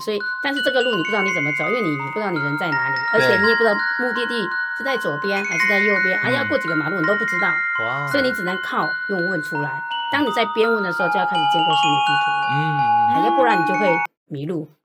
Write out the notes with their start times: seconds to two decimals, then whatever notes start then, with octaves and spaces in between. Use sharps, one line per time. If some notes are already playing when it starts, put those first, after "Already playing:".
Already playing: C6
0.20 F#6
0.57 F#6 F#7
0.81 F7
0.93 C6
1.05 C#7
1.28 C6 C7
1.64 D#6
2.00 A#5
2.36 F6
2.72 A#5 A#6
2.96 A#6
3.08 F6
3.20 G#6
3.33 A#6
3.44 C6 G#6
3.79 F#6
4.16 C6
4.52 F#6
4.88 C6
5.24 F#6
5.37 D#7
5.44 C#7
5.52 C7
5.60 C6 A#6
5.96 F#6
6.32 C6
6.68 F6
7.04 C6 A#6
7.28 C7
7.39 F6
7.75 C6
8.11 F#6
8.47 C6
8.83 F#6
9.19 F#6
9.55 A#5
9.91 A#5 F#7
10.27 D#6
10.64 F6
11.00 G#5
11.35 G#5 F#7
11.52 F#7
11.59 F7
11.70 C#6 F7
11.83 D#7
12.07 F#6 F7
12.43 G#5
12.79 G#5
13.15 C#6
13.50 F#6 D#7
13.74 C#7
13.87 A#5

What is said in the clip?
所以，但是这个路你不知道你怎么走，因为你不知道你人在哪里，而且你也不知道目的地是在左边还是在右边，啊，要过几个马路你都不知道。哇！所以你只能靠用问出来。当你在边问的时候，就要开始建构心理地图了。嗯，要不然你就会迷路。